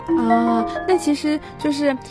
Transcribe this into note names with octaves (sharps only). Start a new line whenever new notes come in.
E4
F5
F#4
G#4
D#5
G#5